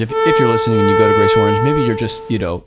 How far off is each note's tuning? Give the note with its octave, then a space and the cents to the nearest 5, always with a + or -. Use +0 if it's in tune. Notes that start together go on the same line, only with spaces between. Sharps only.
A4 +20
A4 +20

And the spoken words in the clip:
If if you're listening and you go to Grace Orange, maybe you're just, you know,